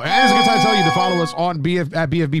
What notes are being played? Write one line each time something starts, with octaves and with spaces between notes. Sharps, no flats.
B3 G5 C#6 G#6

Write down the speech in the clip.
And it's a good time to tell you to follow us on BF at BFB